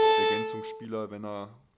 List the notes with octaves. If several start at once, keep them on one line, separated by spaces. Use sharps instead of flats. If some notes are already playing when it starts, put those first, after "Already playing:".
Already playing: A4